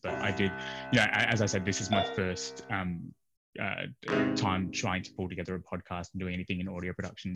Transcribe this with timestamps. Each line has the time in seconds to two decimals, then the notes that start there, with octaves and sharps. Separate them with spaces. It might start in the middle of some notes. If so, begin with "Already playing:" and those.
0.08 C2
1.93 A#4 F5
4.08 E2 G#2 C3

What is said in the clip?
but I did. You know, as I said, this is my first um uh, time trying to pull together a podcast and doing anything in audio production.